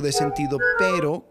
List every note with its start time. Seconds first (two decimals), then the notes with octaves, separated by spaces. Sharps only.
0.13 G#4 A#4 B4 F#5
0.30 G5
0.59 A4 B4 F#6 G#6
0.75 A#4 A#5 F6
0.90 C5 D6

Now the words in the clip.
de sentido, pero